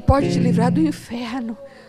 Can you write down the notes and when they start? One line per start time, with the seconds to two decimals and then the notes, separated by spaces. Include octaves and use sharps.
0.19 A#2 C#3 F3